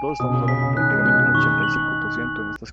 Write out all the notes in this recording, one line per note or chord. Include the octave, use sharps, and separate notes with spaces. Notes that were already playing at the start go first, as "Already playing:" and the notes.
Already playing: G#5
B2 D#6
C#3
C#3 B6
C#3
D#3 F#6
G#3
B2 F#6
C#3
D#3 C#6
F#7